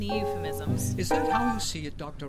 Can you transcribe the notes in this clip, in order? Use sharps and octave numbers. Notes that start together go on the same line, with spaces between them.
G#4 C#5 G5
G2 B2
D#4 A#4 B4 G5
G5 A5 D6 G6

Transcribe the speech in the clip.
the euphemisms. Is that how you see it, Dr.